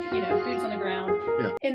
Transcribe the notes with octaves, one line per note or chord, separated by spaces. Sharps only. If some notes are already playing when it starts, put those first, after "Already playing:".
Already playing: F4
F#4
G#4
G#4
A#4